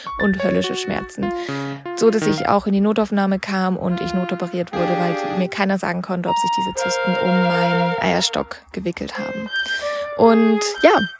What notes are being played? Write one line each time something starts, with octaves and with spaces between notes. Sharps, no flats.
C#6
A6
C#5
F#4
F4
C#3
F4
D#3
F5
F4
D4 G4 G#4 D5 F5 G5
A#5
A#4 C5 F5
C5
G6
D5
G#4
G6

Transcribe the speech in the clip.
und höllische Schmerzen so dass ich auch in die Notaufnahme kam und ich notoperiert wurde, weil die, mir keiner sagen konnte, ob sich diese Zysten um meinen Eierstock gewickelt haben. Und ja,